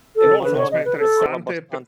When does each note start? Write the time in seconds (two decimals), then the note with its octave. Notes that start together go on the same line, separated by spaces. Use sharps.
0.16 A4
0.44 B4
0.57 C#5
0.71 D#5
0.85 B4
0.99 A4